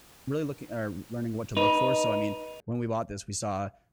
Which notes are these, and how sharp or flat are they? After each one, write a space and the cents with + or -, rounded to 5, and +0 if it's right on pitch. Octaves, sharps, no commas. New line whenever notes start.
D#4 +0 B4 -20